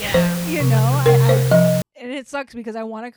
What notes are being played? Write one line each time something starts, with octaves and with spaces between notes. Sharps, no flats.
F3 C5
C3
C3 A#4
C5
F3 D#5